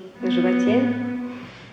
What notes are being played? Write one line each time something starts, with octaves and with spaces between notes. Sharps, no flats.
B3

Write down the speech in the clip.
на животе,